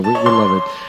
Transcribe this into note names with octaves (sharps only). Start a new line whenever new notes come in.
A5
C#5
C6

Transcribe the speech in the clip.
We, we love it.